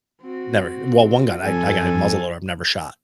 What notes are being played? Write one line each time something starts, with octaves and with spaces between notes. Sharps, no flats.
C4 F#4
F2 A4 G#5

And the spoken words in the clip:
never. Well, one gun I I got a muzzleloader I've never shot.